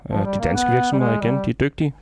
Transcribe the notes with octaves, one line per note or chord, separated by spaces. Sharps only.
F3
G3
A#3
B3
G3
G#3
G3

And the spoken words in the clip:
Øh, de danske virksomheder igen, de er dygtige.